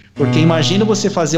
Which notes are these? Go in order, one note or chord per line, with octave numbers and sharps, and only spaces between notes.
B2